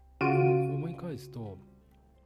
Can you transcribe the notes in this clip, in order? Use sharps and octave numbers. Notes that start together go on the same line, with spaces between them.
C#3 F4 F#4 D7 D#7